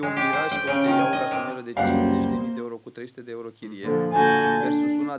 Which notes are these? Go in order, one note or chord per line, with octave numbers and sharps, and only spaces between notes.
G#3
G4
C5
G5
C#3
D#3
G#5
D#5
C3
C#2 F#2 G3 A#3 C5 F5 F#5
A#2 D3 F3
A#2 D3 F#4 G#5 A5 G6
D4